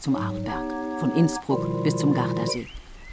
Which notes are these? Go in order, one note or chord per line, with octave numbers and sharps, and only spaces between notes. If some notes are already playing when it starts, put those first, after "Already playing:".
G#2 F#3
B3 D#4 G4 C#5
B2 D#3 F3 G3 E4 F4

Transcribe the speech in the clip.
zum Arlberg, von Innsbruck bis zum Gardasee.